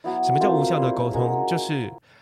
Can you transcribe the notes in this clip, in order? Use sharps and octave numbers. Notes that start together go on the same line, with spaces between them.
F#3 B3 E4
A3 C4 F4 A#4
G3 C4 E4
G#3 C#4 F#4 A#4